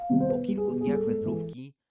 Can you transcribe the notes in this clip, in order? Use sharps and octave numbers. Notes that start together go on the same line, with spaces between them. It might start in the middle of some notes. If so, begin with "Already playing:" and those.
Already playing: F5
C3 D#3 G3
C5
B2 B4
G3
G#4
B2 G4
G#4
G3
A4
G#2
E3 G#3